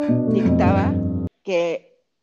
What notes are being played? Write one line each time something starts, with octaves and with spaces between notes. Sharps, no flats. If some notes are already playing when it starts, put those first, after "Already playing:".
Already playing: D4
B2
A3
F2
G2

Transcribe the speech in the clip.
dictaba que